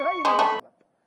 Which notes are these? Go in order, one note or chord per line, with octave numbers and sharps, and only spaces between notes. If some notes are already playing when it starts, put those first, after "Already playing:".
Already playing: C#6
G#3 B5
A3